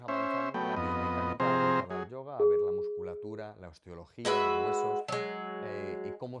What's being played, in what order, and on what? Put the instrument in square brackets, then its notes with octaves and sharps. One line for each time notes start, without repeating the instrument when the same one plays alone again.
[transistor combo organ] C#4 C5 E5
F#3 A3 B3 G5
F2 B3 D#5
C3 F3 C4 G#4 C5 A#5
F#3 G#4
[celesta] G#4
[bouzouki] G#3 F#4 B4 E5
F#3 G#3